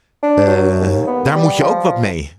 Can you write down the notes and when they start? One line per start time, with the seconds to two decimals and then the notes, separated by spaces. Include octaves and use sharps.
0.23 D4
0.47 F#3
0.80 D#2
1.07 B3
1.35 G3
1.61 F3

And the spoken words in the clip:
eh, daar moet je ook wat mee.